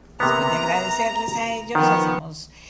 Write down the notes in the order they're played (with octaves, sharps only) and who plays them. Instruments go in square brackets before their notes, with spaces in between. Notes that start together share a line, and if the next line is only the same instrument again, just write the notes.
[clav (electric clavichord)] C3 A#3 B3 [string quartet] A#5
[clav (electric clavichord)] D#3 [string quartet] F3 B3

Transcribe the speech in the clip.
después de agradecerles a ellos, hacemos,